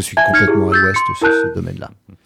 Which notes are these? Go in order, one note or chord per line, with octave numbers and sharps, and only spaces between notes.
E5 G#5 A5 G#6
D#4 F6 G#6 C#7
E4 G4 G#4
E6 G6 A6
C6 C#7
E4 A#4 A5 F#6 G6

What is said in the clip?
suis complètement à l'ouest sur ce domaine-là.